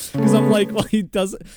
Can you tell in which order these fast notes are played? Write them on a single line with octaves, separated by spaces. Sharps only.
C#3 A3 G#3 B3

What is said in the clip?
Because I'm like, well, he doesn't.